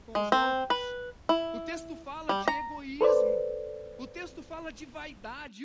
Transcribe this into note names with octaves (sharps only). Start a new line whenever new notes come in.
G#3
C4
B4
E4
G3
A#5
A4 B4 C5 D5